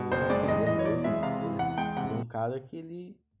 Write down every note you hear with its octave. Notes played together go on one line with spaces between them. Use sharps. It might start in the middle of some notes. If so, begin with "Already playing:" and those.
Already playing: B2
F#1 C5
G#3 D5
E2 D#5
E3 D#5
C#5
E2 D5
G#3 E5
C3 F5
E3
E2 F#5
G#3 G5
C3 F#5